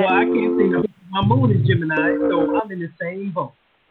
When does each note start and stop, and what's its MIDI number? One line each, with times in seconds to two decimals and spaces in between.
0.10 0.82 60
0.10 0.82 65
0.10 0.82 69
1.23 1.77 45
1.23 1.77 48
1.97 2.59 62
1.97 2.59 70
1.97 2.59 72